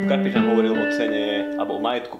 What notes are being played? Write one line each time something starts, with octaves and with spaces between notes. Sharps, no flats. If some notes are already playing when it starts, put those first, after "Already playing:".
Already playing: G3
A3
D4